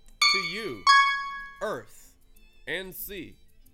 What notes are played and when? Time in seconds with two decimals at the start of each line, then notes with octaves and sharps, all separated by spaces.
0.22 D6 C#7
0.87 C#6 G#6